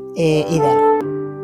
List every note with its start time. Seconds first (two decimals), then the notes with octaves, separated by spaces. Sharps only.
0.25 G2
0.57 A4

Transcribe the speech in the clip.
eh, Hidalgo,